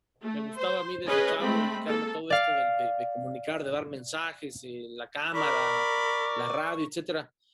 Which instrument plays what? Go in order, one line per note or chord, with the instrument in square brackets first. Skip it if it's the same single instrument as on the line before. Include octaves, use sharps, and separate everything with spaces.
[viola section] A3
C5
C#4 G#4 B4 D#5 G#5
G#3 A3 C4 B5
A#3 A4
[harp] D5 F5
[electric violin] A#4 [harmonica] D5 [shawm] B5 [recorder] C#6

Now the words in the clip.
Me gustaba a mí desde chavo dedicarme a todo esto de, de, de comunicar, de dar mensajes, eh, la cámara, la radio, etcétera.